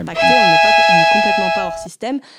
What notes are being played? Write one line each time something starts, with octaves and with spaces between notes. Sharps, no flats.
E5 G#5